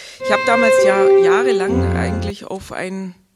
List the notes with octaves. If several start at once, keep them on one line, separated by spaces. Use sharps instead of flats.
C5
G4
F2